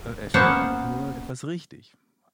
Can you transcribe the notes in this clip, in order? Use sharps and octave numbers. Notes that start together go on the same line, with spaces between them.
A#3 B3 C#4 C5 F#5 A5